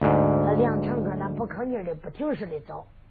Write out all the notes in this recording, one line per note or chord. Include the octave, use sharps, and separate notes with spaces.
D2 G#2